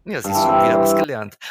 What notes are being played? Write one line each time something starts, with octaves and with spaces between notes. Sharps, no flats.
G2
E3
C4